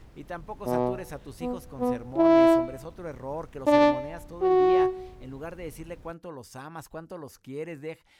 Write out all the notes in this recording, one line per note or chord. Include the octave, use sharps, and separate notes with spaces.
B2
B3
B3
E4
D4
F#4